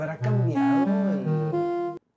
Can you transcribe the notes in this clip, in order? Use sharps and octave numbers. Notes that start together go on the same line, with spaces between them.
B2
C#4
G3
D#3
F4